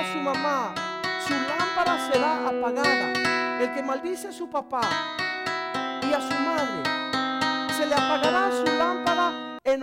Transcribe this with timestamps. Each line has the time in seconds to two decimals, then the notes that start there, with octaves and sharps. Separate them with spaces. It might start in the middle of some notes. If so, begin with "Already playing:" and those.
Already playing: F#3
0.34 D#4
0.76 E4
1.04 F#4
1.26 E4 F#4
1.48 F#4
1.59 E4
1.86 C4
2.14 B3
2.84 F#4
3.15 F#4
3.25 E4
4.82 E4
4.91 D#4
5.19 F#4
5.46 E4
5.74 C4
6.02 C4
6.30 E4
6.58 E4
6.85 D#4
7.13 C4
7.41 D#4
7.69 D#4
7.97 C4
8.23 B3
8.66 D#4
9.07 D#4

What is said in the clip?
a su mamá, su lámpara será apagada. El que maldice a su papá y a su madre, se le apagará su lámpara en